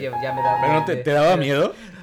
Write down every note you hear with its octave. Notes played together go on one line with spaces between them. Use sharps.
G#5
G#5
A#5
G#5
A#5
G#5